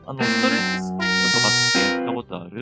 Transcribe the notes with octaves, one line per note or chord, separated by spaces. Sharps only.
A2 A#3 C4
F#2
A#4
B2
C4 F4 B4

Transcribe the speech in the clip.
あの、ストレングスファインドとかってやったことある？